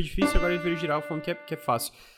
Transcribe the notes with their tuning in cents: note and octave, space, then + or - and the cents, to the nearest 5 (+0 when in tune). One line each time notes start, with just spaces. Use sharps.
D4 +0